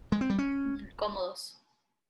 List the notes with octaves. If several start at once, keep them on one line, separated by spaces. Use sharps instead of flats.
G#3
C4
G3
C#4